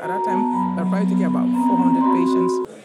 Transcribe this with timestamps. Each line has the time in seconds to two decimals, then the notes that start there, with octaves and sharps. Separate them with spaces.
0.02 F#4 A#5
0.15 A#5
0.28 B3 A5
0.40 A#5
0.52 F#3 B5
0.78 F#3
1.04 B3
1.29 B3
1.54 C4 A#5
1.79 C4
2.01 C6
2.04 F#4 B5
2.30 F#4